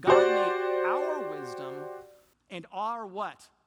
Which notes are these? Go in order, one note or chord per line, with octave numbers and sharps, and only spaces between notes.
F#4 G4 C5 D5